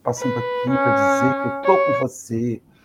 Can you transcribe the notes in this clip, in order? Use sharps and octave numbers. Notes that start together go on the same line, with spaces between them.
B4
C#4
C#5